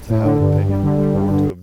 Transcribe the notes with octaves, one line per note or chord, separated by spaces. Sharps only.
A2
D3
G2
G2
G3
D3
G3
G2
D3